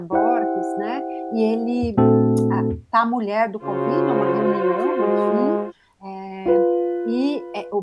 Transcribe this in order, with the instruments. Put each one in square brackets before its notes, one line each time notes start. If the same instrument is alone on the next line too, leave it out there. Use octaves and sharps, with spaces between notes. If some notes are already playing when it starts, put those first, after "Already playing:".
[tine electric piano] E4 G4 C5 E5 F#5 G5
A#2 A3 C4 D4 F#4 A4
[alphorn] C#3 [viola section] F4 F#4 C5
[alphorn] G#3
[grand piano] F4 B4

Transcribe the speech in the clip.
Borges, né? E ele tá a mulher do Calvino, é uma reunião, enfim, é, e é, o